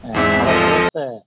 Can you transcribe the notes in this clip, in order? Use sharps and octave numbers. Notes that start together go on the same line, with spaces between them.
E2 G#2 C4 E5
F3 A4 D#5